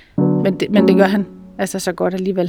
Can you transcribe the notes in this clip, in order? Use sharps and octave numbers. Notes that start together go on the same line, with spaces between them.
D3 F#3 B3
F#3 A3 C#4 F#4